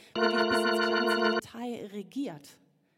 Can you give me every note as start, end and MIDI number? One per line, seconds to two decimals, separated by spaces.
0.16 1.39 57
0.16 1.39 65
0.16 1.39 70
0.16 1.39 90